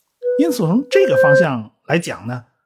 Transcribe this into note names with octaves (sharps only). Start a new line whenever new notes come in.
B4
C5
C5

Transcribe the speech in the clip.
因此从这个方向来讲呢，